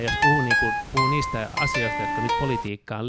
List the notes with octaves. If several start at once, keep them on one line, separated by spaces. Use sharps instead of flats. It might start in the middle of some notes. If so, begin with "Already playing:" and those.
G#4
A5
G#5
C6
C6
D4
A#4